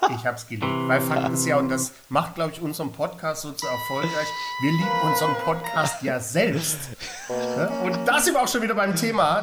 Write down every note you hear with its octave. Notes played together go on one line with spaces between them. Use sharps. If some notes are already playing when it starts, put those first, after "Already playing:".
C3 E3
B5
A#3 C4 B4
F5 A#5
B2 A#3
C#4